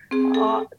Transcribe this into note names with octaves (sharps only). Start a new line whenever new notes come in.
C4 G#4
A4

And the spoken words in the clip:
uh,